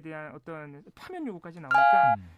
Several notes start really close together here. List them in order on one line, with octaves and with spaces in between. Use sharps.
F6 G#5 F5